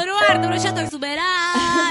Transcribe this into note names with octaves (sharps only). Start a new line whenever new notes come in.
D#5
A2 F#5